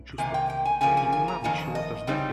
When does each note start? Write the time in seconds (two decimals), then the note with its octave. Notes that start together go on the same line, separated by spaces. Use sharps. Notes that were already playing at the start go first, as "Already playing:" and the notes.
0.18 C3 D#3 A#3 G#5
0.34 G5
0.50 G5
0.65 G#5
0.81 C#3 F3 A#3 G#5
0.97 G#5
1.13 G#5
1.28 A#5
1.44 F2 D#3 A#3 G#5
1.75 D#5
2.07 C#3 G3 C4 D#4